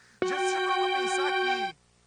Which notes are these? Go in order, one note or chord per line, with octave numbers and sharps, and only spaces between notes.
F#4 G5